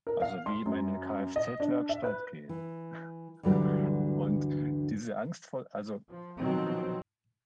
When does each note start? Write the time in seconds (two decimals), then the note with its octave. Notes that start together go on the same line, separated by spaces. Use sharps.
0.07 A#4
0.22 F5
0.46 C6
0.66 F#2
1.36 D#5
1.60 D4
1.89 E5
2.04 B4
2.49 E3
3.43 D2 G2 D3 E3 F#3 G3
6.07 F3
6.39 B2 D#3 F3 F#3 C4